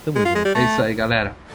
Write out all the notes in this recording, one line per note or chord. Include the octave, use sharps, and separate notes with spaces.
G#3
F4
G#3
G3
A3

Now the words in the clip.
Tamo junto. É isso aí, galera.